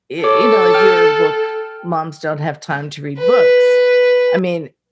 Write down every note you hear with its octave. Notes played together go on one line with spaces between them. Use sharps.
A4 C#5 D6
G5 F6
B4